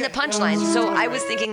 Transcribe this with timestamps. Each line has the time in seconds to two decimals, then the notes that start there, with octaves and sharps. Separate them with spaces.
0.22 G#3
0.55 E4
1.08 C#5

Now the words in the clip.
the Okay, no, punchline, that's- so totally I was right. thinking